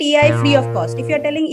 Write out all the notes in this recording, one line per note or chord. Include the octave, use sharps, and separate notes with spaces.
A#2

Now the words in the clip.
ei free of cost if you're telling